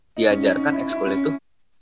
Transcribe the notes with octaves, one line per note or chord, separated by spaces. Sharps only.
D#4
C#4
D#4
C#4
E4
E4
C#4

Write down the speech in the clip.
diajarkan ekskul itu